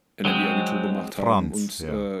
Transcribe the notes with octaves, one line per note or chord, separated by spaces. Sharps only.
F#3 G#3 C4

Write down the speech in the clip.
NRW-Abitur gemacht haben Franz, und, ja.